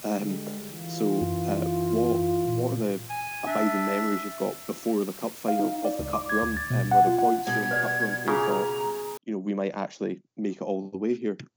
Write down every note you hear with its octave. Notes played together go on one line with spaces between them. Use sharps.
D3 G3 G#3
E3 F4
F#2
A#2
G#5
D4 E5
F5
D#4
D5
C#2
D6
G#6
D2
A6
B2
F#5
F4
F#5
B2 G3 G#6
B4 D5
C#3 F4 G#4 A#5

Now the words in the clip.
Um, so, uh, what what are the abiding memories you've got before the cup final of the cup run? Um, were there points during the cup run where you thought, you know, we might actually make it all the way here?